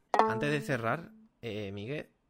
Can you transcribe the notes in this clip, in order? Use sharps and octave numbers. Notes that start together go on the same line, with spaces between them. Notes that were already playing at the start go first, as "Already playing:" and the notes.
G#3
A3